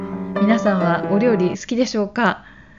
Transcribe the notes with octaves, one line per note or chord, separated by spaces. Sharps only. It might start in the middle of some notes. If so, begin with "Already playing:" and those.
Already playing: F#2 G3
F#2
G3 D5
D5
G3
D#5
E3 E5
E3
G3